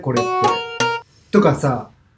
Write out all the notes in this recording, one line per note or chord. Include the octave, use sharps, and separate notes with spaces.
F#4
G#4
A#4
A#4